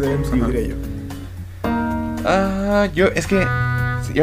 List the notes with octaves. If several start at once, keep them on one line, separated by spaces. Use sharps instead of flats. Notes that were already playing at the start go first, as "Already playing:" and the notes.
C#3 A#4
A#3 D#4
B2 B3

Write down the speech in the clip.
del MCU, Ajá. diría yo. Ah, yo, es que. Ya